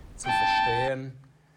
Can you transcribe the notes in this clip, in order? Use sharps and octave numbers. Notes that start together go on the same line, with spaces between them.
G5 A5